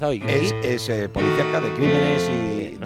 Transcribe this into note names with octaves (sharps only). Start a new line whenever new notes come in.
A2
D#3 A3 F#4
F2 A3